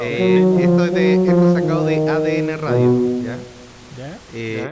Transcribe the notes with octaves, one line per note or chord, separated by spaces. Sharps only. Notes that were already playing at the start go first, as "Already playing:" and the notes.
F#3
F3
F#3
F3
D#3
B2